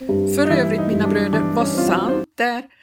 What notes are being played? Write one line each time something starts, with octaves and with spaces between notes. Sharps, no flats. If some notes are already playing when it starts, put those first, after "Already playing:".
Already playing: C4
G2
D#4
E3 E4
D#4
G2
D4
E3 D4
C#4
C4 F4
F#4
C5